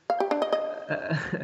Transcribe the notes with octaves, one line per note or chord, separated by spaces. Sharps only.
F5
G4
D4
D#5
D#5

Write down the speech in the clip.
Uh,